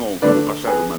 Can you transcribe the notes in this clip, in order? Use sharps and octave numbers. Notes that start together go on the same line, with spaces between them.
D3 A3 B4 D5
G#4 B4